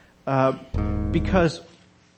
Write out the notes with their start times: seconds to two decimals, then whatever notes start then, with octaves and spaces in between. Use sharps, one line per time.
0.74 D#1 G#2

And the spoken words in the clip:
uh, because